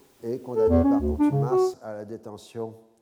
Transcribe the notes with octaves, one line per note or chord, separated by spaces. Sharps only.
A4
E2
C#4
D2
D4
C#3
F#4